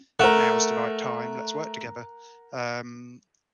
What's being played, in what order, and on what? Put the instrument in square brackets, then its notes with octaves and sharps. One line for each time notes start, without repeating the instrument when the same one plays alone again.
[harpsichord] A3 [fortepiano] A#4 F#5